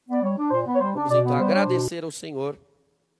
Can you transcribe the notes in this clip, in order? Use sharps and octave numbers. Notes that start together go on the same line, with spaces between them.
B3 D5
G3 C#5
D4
A#2 C5
B3
C#5
G3 C5
D4
B2 D5
B3
G3 C5
D4 C#5
C5
B2